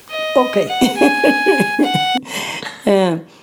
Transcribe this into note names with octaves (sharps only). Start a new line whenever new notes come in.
D#5
F#5
G#5
F#5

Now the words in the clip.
Okay. uh,